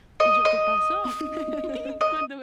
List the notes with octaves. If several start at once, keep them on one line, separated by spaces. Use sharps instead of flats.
D#5
D#5
D#5